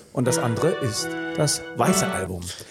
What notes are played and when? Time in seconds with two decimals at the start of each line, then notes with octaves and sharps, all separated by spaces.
0.25 E3 A#4 B4
0.56 F#4 D5
0.97 E3 F#5
1.81 F#3 G3 A3 D5 E5 F#5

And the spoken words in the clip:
Und das andere ist das weiße Album.